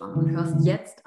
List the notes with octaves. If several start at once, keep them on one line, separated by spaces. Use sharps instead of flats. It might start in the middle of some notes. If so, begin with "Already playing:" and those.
Already playing: B4
E3
E3